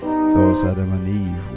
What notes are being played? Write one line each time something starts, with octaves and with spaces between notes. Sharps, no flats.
D#4
C5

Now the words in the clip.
those Adam and Eve